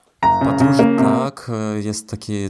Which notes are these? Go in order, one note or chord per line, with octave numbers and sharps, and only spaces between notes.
F#1 A#5
C#3
C#3
A#3
C3